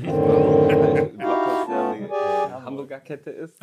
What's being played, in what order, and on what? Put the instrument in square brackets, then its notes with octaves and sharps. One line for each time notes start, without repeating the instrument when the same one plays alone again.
[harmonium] F#2 A2 D3 D#3 C4
D#4 E4 F#4 G4 F5
A3 B3 C#4 F4 A5
C3 G3 G#3
G4 G#4 D5 G#5